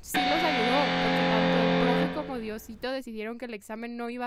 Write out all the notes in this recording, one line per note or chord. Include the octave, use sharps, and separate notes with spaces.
F2 F#5